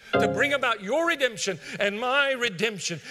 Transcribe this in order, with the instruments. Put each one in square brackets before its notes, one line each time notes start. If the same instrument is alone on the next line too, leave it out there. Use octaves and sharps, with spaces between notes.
[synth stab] G2 C3 C#4 G#4 C5 F5